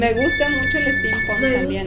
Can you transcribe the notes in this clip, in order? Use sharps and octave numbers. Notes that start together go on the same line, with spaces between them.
A6 C#7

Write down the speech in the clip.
Me gusta mucho el steampunk Me también.